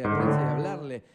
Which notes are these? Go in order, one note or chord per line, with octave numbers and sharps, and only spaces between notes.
G#2
D3
A2
D3